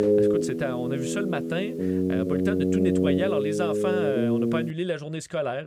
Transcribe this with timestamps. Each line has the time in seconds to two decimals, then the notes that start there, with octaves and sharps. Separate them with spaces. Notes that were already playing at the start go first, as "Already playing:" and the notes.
Already playing: G#2
0.38 E2
1.78 F#2
2.26 F#2
3.20 G#2
4.15 A#2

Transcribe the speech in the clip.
écoute, c'était, on a vu ça le matin. euh, pas eu le temps de tout nettoyer. Alors, les enfants, euh, on n'a pas annulé la journée scolaire.